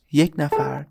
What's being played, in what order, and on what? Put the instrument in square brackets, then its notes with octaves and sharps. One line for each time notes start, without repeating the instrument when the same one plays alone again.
[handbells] A4 A5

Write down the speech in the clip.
یک نفر